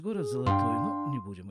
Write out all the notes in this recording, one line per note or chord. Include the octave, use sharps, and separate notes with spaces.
G#4
G2 D4 F5 G5 C6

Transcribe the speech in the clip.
город золотой», но не будем